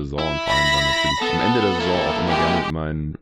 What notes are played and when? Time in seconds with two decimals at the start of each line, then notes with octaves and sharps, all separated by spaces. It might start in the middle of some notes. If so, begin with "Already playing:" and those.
0.19 E4
0.48 B5 A#6
1.22 B3 A4
1.80 A#3 E4
2.28 G#3 G4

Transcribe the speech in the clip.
Saison und vor allem dann natürlich am Ende der Saison auch immer gerne mit meinen